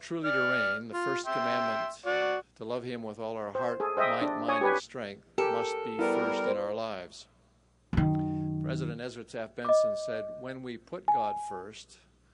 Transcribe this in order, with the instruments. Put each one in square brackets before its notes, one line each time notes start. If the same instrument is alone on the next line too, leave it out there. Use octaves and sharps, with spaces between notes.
[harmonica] D5 F6
F4
E5 G5 C6
F#4 D5
[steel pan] C5
G#4 A4
C5 D#5 E5 G5 D#6
D4
C#5 G#5 D#6
G4 B4 G#5
[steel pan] G4 G#5 [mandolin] A4 [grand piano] A#4
[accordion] G3 A#4 [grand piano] B3 [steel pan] E4
[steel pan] C5
[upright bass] F#2 D#3
[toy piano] D#5 D6
[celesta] G#5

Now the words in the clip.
truly to reign, the first commandment, to love Him with all our heart, might, mind, and strength, must be first in our lives. President Ezra Taft Benson said, When we put God first,